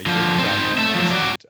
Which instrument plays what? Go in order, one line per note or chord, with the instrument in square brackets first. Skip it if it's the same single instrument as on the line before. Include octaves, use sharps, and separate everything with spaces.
[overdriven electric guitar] D3 F3
C4 D#4
A3 E5
F3 F#3
F#4 D5